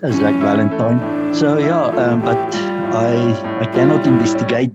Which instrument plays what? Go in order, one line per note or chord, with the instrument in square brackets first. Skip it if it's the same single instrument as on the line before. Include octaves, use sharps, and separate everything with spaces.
[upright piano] E3 [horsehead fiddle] C#4
[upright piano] E4
A3
[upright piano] A2 [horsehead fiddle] D4
[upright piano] E3
E4
[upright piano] A3 [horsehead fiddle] F4
[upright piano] A2 [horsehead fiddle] G4
[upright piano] G3 [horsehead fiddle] F4
[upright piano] A2
C#4
A2
[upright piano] G3 [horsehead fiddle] F4
[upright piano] A2 [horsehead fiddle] E4
[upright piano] C#4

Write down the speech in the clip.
as Zak Valentine. So yeah, um, but I I cannot investigate